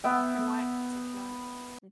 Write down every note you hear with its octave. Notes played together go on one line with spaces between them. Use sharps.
B3 E5 G5